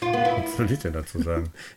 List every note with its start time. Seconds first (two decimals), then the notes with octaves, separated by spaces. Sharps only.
0.02 F4
0.13 B3
0.25 E4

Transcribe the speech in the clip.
Was soll ich denn dazu sagen?